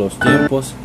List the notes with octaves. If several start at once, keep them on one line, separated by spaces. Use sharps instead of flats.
F#6
D3 A3 D4 E6 A6